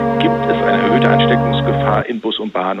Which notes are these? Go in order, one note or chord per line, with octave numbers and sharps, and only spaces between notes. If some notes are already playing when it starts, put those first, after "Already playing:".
Already playing: C#2 C#3 A#3
C#2 C#3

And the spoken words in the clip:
gibt es eine erhöhte Ansteckungsgefahr in Bus und Bahn.